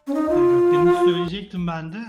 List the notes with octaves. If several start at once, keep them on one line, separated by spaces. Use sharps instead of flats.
C#4
D#4
F4